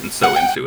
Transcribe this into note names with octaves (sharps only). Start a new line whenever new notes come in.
F#5
G5